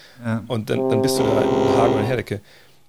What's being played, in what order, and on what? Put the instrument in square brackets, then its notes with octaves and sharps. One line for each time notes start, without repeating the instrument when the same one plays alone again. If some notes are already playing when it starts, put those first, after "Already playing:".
[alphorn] C3
[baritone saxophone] C#2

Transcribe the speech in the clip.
Ja. Und dann, dann bist du da in, in Hagen und in Herdecke.